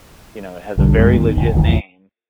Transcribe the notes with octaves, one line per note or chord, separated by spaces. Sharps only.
B1 D3 G3
G2 D#3 G#3 B3
D#3
E1 D2
G#1 D2 D#3 F3
F#2 A2